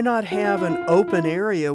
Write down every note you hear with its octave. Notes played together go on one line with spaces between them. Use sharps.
F#4
F4
E4
F4
F4
E4